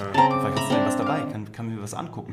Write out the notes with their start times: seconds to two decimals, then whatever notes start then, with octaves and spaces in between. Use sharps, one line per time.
0.14 C#3 C4 A5 A#5
0.30 D6
0.56 E5 A#5 B5
0.70 C4 D4
1.02 F5 D6